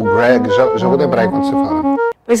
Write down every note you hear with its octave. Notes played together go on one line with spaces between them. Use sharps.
A#4
B3
B4
A4
F#3
F3
F#3
C#4
C#4
D#4
C#4
A#4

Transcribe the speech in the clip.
o Greg, já, já vou lembrar aí quando você fala. Pois